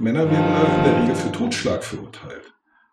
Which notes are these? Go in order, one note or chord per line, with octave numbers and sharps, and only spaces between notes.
G2 D#3 F3